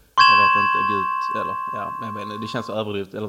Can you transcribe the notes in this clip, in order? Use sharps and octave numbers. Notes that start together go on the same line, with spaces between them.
C6 C#6 G6 G#6 E7 F#7